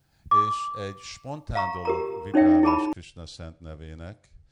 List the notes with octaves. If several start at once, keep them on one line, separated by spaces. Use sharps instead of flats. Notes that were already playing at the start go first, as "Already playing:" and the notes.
D6
F5 A#5 C#6
G4 A#4 A#5
C#4 D#4 C#5 E5 G5
E4 G#4 A5 B5